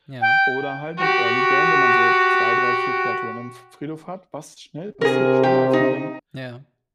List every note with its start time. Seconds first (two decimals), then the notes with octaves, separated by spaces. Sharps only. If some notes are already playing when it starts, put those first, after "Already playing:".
0.21 G5
0.98 F#4 G4
5.01 C3 G#4 A#4
5.43 G4
5.73 D#4